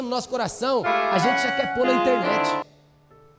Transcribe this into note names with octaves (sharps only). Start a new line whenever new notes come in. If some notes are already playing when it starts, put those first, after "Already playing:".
G#3 A3 E4 F4 G4
C#4 F#5
G#3 F4
D3 D#3 C4 D4 E4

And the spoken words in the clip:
no nosso coração, a gente já quer pôr na internet,